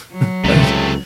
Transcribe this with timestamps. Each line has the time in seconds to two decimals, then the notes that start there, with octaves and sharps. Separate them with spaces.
0.11 F#3
0.45 C#2 C3 A3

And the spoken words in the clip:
right.